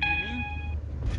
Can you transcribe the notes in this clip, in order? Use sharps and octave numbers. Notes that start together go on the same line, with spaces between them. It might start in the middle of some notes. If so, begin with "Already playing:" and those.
G#5